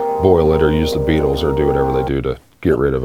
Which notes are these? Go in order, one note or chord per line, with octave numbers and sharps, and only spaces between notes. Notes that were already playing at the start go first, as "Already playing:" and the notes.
Already playing: C3 D#3 A#3 C4
G#3
A#3
G#3
G#3
C3 D#3 G3
G3
G#3
A#3
C4
C4
C#4